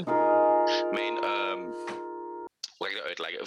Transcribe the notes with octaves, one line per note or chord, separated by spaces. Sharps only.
D#4 F4 G#4 A#4